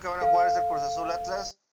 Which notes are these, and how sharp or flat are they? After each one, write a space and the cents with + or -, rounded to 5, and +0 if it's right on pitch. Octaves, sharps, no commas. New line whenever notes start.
A4 +0 F5 +0